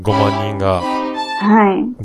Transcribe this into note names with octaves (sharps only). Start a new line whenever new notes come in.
C#4 E4 G4 B5
C4 D#4 G4 B5
A5